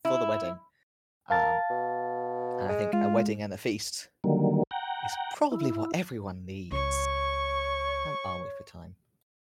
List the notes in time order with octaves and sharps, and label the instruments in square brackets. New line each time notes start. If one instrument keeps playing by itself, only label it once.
[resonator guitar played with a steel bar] E4
[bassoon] A#4 [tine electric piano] F5 A5 A6
[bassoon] B2
G#3
[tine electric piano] G#3 [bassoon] F4
[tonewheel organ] D3 D#3 F#3 G3 A#3
F#5 G5 A#5
E4
[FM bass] C#2 [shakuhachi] C#5 [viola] C#6